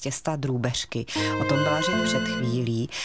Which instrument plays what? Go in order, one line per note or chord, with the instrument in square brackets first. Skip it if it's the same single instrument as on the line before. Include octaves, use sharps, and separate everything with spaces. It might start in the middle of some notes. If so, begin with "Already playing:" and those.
[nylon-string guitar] G#2 A#4 [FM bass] D#4 [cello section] C5
[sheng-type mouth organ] F#6
[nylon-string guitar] A#2 F3 [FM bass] A3